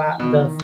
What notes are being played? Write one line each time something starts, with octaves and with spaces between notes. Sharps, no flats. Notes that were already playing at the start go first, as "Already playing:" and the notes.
Already playing: E3
B2 D#3
E3
D#3